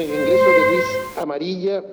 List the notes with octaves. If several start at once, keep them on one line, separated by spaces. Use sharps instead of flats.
C5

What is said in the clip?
el ingreso de Luis Amarilla